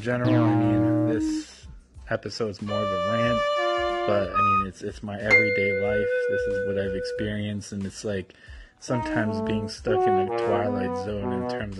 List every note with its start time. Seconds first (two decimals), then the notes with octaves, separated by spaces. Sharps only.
0.24 A#2 D#4
2.67 D5
3.59 F4
4.34 D#6
5.31 B4 C7
8.89 D#4
9.22 A3
9.88 F#4
10.27 A#2
10.63 B3
11.21 B2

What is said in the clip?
general, I mean, this episode is more of a rant, but I mean, it's it's my everyday life. This is what I've experienced, and it's like sometimes being stuck in a twilight zone in terms